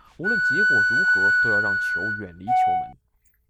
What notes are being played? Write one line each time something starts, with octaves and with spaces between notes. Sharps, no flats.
F#6
F#5